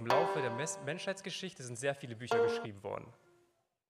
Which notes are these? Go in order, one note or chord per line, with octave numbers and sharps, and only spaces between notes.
G3
A#3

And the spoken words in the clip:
Im Laufe der Menschheitsgeschichte sind sehr viele Bücher geschrieben worden.